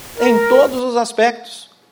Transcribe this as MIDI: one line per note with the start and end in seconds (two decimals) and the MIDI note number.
0.16 0.62 70